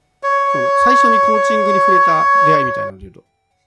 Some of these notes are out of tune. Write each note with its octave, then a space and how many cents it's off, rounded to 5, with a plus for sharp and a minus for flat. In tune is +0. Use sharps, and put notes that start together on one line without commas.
C#5 +10